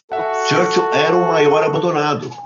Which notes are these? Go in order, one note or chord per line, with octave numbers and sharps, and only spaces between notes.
F#4 A4 E5 F#5